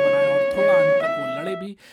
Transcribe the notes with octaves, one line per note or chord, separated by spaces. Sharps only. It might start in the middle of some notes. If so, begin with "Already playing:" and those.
Already playing: C#5
C#5
E5